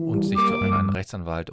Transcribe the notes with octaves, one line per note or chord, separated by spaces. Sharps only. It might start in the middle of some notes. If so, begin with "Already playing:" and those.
Already playing: E3
G3
A#3 D6
G2